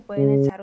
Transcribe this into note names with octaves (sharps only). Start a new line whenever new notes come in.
C#3